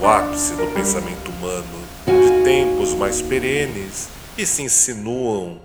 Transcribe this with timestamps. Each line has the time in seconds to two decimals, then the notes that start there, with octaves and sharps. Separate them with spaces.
0.04 D4
0.59 A#4
0.75 G3
2.07 D#2 F#4 F5 G#5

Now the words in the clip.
o ápice do pensamento humano de tempos mais perenes e se insinuam